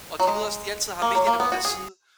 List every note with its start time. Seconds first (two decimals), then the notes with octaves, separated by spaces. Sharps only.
0.20 F#3
0.27 G#3
1.02 A#3
1.15 F#3
1.27 A#3
1.40 B3
1.52 F#4
1.65 G#4